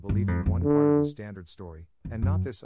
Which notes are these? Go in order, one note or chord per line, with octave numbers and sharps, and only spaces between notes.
G2
F2
F2
D3
F2
F#2